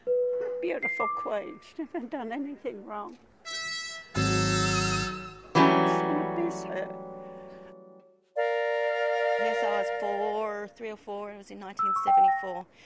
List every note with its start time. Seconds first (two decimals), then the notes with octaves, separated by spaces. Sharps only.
0.07 B4
0.83 C7
1.00 D6
3.45 E5
4.16 G#1 F#3 D#4 G#4 A4 E6
5.55 E3 F#3 G3 A3 C#4
8.36 A#4 D5 F5
11.79 E6
11.96 C#6
12.07 G5
12.28 A#6